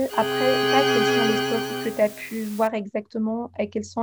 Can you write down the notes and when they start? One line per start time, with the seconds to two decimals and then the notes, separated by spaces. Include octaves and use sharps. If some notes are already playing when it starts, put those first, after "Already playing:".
0.15 C3 G#4 G5 F#6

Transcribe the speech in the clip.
après, pas quelles sont les stories que tu as pu voir exactement et quelles sont